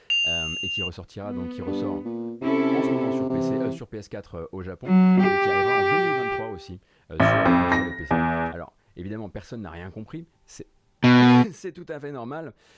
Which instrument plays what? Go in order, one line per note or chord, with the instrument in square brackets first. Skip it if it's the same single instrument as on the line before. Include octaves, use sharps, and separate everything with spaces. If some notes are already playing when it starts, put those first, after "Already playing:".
[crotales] F7
[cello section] B3
[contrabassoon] G2
A#2
[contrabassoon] C3 [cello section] C#4 E4 A4
[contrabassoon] C3 [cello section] E3
[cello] F#3
G4
[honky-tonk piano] A1
F2
A#6
E2
[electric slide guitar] B2